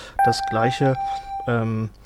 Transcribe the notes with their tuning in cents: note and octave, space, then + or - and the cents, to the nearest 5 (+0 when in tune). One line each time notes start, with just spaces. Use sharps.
G5 +5